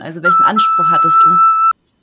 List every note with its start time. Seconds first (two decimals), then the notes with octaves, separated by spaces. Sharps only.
0.24 F6
0.29 E6
0.56 E6